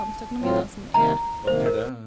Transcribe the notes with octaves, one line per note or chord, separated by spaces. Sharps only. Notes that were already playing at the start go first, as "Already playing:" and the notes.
Already playing: A5
A2 F#3 C4 F4
C3 D#3 A#3 A#5
C3 D#3 A#3 C5
A#4